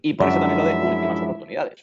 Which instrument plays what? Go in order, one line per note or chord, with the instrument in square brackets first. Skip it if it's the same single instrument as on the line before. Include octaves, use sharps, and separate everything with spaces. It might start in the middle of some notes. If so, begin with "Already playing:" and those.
[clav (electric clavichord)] F#2 [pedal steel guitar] F3 G#3 D4 [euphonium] E4 [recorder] E5